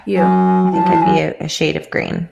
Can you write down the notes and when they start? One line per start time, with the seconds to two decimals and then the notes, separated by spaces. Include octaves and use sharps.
0.16 F#3 G#5
0.72 E3 A5
0.82 F#3
0.92 E3
1.01 F#3 G#5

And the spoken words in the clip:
You. I think I'd be a, a shade of green.